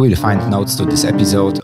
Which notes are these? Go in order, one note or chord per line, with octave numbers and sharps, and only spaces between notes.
G2
A2
A#2
C3
D#3
D3
D#3
G3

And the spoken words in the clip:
will find notes to this episode